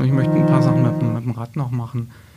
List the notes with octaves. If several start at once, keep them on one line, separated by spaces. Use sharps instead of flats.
D#3 F3